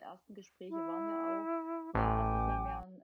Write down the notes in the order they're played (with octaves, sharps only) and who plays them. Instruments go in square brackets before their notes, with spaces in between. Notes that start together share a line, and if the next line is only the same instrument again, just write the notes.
[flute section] E4
[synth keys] A1 [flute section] G5 G#5 D6